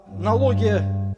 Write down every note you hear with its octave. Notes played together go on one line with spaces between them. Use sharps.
G2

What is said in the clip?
налоги